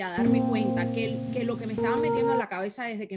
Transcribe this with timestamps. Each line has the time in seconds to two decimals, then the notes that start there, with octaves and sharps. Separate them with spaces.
0.18 A#3
0.25 A#2 C4
0.51 A3
0.77 A#2
1.03 C#3
1.28 A3
1.53 C#3
1.78 A#3 A#4
1.97 A#4
2.04 C#3
2.17 A#4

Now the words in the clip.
a darme cuenta que, que lo que me estaban metiendo en la cabeza desde que